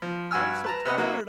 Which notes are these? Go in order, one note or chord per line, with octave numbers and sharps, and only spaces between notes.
F3
G2 F#4 G#5 E6 F6
B4 A5 A#5
C3 B4 D#5 F#5
F#3 A#3 F#4